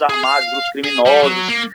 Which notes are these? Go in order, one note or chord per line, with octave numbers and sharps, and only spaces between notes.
G#4
F5
G#4
G3
F#3
A#3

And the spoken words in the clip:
armados, grupos criminosos,